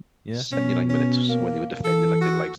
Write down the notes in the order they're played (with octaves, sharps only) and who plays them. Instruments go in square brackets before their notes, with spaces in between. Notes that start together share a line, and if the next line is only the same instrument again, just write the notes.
[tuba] B2 [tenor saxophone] C#4
[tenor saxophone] C#4
A#3
[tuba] E3 [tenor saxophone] A4
[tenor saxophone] F#4